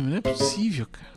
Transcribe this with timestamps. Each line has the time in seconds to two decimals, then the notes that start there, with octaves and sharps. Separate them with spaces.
0.25 C3
0.40 C#3